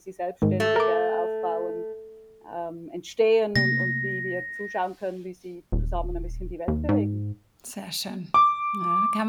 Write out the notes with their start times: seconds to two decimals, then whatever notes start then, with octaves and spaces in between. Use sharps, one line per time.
0.42 G#2 D#3
0.60 A3
0.76 A#4 D6
3.56 C3 A3 A#3 A#6
5.72 D#1
6.68 D#2
6.89 G#2
8.34 D6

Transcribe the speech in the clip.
sie selbstständig äh, aufbauen, ähm, entstehen und, und wie wir zuschauen können, wie sie zusammen ein bisschen die Welt bewegen. Sehr schön. Ja, da kann